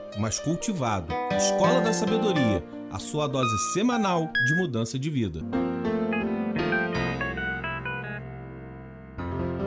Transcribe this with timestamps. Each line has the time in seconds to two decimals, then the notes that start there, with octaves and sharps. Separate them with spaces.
1.10 B3
1.30 G3
1.64 F3
1.86 A5
2.07 C4
2.36 D5
3.43 D#6
3.92 G5
4.35 G#6
6.13 G#4
6.27 B3
6.56 D#3
6.72 G5
6.93 D#5
7.21 C#5
7.37 F#5
7.64 E4
7.85 B4
8.04 G#3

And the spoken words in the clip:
mas cultivado. Escola da Sabedoria, a sua dose semanal de mudança de vida.